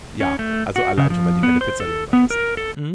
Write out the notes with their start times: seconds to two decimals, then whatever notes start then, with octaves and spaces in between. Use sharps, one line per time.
0.21 C#4
0.39 A3
0.76 F#4
0.98 C#3
1.10 F3
1.43 B3
1.61 C5
1.80 A4
2.13 B3
2.30 A#4
2.57 A4